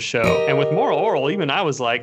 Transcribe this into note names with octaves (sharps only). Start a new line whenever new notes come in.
G4 A#4 D#5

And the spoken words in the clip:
show. And with Moral Orel, even I was like,